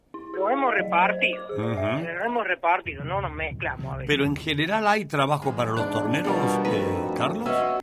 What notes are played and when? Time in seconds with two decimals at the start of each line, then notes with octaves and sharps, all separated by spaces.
0.14 E4
0.34 G#4
0.53 F5
0.67 D#5
0.79 F#3
1.02 C5
1.19 C5
1.33 D6
1.49 G#4
1.63 D5
1.77 E5
2.86 D#2
3.00 C3
3.15 D2
3.38 C#2
3.51 A2
3.66 C2
3.79 C3
3.93 B1
4.13 C#3
4.25 E2
5.42 F#2 E3 G#3
5.77 E2 G#2 D4 D5 F#6
6.24 B2 G3 F4 A#4
6.65 F2 D#3 A3 F#4 A#4 B4
7.46 B3 C#4 F#4 D#5 E5 E6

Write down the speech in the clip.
Lo hemos repartido, Ujú. lo hemos repartido, no nos mezclamos a veces. Pero en general hay trabajo para los torneros, eh, Carlos.